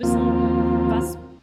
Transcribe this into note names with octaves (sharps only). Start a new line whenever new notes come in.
D#2 F3 A#3 C4 F4